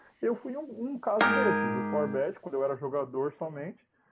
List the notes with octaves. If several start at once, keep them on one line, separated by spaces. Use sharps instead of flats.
G#2 G4 G#4 A#4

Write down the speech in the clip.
Eu fui um, um caso desses. O Forbet, quando eu era jogador somente,